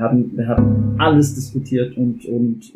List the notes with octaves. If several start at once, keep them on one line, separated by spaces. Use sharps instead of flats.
C#2 G#2 A3 B3